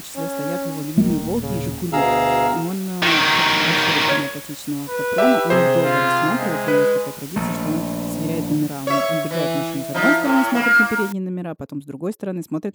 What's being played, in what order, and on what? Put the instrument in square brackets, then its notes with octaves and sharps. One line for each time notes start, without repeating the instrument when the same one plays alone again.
[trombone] C#4
[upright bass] D#1 A#2 [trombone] D#3
[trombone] C#3
[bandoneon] D2 B2 G#4 F5 A#5 E6
[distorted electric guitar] D#3 F#3
[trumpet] B4
[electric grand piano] G4 E5
C3 G#4 C5
[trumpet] F4
G#3
[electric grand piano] B4
[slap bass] A#1 A3
[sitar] C#5 E5
E3
F3 D#4 E4
A2
A#3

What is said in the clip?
числе стоят его любимые «Волги» и «Жигули». И он, э, как большой фанат отечественного автопрома, он их долго рассматривает. У него есть такая традиция, что он сверяет номера. Он оббегает машину с одной стороны, смотрит на передние номера, потом с другой стороны смотрит